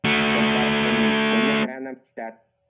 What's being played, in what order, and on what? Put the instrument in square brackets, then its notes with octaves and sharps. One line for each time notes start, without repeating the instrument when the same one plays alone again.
[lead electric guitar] A3 F#4